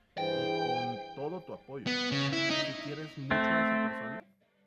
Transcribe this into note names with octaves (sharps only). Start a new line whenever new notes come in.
G2 E3 G#4 C5 G5
B3
C#3
E4
D#4
A3 C4